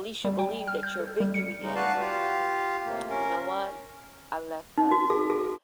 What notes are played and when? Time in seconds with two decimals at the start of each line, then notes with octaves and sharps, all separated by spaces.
0.25 G3
0.39 G5
0.67 F6
0.83 G6
1.00 A4
1.20 G3
1.34 C#7
1.63 A2 C#3 G#3 D#4
1.75 F#4 B4 D5 F5 A5
2.00 F4 G4 F5
2.86 A2 C3 A#3
3.10 C#4 A#4
4.78 D#4
4.91 F#4
5.10 G#4
5.30 G#4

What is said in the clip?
least you believe that your victory is, you know what? I left first.